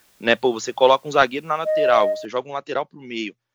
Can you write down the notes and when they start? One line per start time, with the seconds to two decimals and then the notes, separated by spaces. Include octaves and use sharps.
1.65 D#5